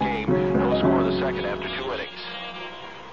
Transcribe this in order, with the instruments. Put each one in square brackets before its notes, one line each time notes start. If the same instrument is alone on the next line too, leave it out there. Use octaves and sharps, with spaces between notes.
[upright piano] C#2 G#5
C#3 F#3 C#4
C#2
D#5
C#3 F#3 C#4 E5